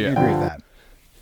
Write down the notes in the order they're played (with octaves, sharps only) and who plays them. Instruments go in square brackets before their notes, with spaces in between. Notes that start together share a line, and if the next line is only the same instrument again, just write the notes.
[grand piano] G2 D3 F3 G5